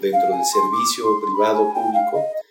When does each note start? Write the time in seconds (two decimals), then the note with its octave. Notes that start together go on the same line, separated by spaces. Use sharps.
0.13 F5
0.32 G#5
0.53 C6
0.73 D6
1.03 C6
1.33 B5
1.53 G#5
1.75 G5
1.94 F5
2.14 D#5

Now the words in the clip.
dentro del servicio privado público,